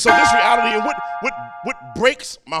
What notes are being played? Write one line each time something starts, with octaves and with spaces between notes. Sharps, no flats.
F5 G#5 A#5 D6 G6 C7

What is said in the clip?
so this reality and what what what breaks my